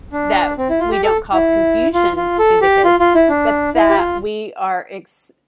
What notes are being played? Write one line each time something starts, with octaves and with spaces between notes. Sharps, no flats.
D4
C4
E4
F4
G4
A4
E4
F4
F4
A4
G4
F4
F4
E4
D4
E4
G4
F4